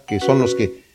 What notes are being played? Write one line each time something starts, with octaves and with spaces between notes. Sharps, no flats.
F#5
C#4 F#4 B4